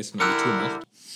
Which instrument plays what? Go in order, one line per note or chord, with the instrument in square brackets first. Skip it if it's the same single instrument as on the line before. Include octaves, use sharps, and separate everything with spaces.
[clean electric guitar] D3 G3 [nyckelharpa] E4 [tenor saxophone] A#4 [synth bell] E6 F#6 C#7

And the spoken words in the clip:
ist, wenn man Abitur macht.